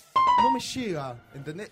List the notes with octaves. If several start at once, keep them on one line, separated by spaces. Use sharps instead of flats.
C6
B5
A#5